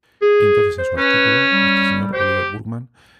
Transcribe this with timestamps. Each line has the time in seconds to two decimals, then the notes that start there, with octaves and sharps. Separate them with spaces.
0.22 G#4
0.78 C5
0.97 C#4 B4
1.51 G3
2.13 G4 C5